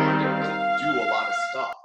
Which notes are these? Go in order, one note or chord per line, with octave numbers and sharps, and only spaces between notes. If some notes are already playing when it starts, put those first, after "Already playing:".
Already playing: D#3 G3 C4
F5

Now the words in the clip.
on to, to do a lot of stuff.